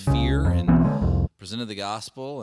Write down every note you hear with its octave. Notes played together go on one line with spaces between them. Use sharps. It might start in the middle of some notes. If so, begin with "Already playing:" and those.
C#2 C#3
F2
B1 E3 B3 C4
D3 G#3
C2 F2